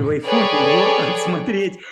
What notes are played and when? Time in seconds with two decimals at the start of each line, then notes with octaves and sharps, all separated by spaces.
0.25 G#4 A4 B4 C#5 D5 G5